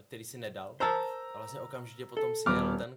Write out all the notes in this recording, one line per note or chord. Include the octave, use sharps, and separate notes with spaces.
A#4 C5 A5 A#5 E6
A4
D#1 B3 D6 F6